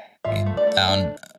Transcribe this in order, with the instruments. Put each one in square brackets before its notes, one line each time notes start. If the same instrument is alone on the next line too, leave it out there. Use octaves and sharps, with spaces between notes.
[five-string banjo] F4 E5
A3
D5
A3
D4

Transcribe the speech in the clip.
niin tämä on